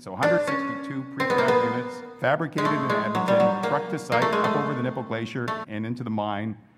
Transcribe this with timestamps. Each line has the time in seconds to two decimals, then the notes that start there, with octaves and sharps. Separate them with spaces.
0.23 D4
0.47 C#4
1.20 C4
1.30 B3
1.38 A#3
1.48 B3
2.58 G#3
2.65 A3
2.90 G#3
3.15 F#3
3.28 G3
3.40 F#3
3.63 A#3
4.12 A#3
4.22 A3
4.33 G#3
4.44 A3
5.48 A3